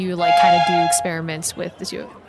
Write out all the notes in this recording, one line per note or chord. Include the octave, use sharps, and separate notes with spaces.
F5 G#5